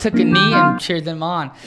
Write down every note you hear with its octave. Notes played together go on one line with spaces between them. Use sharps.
F3 A#3 D4 F4
D#3 G4
F#3 B3 D#4 F4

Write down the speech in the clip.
took a knee, and cheered them on,